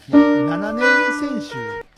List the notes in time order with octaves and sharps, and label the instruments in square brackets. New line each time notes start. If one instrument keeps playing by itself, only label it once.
[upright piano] D4 [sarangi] A#4
[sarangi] B4
A#4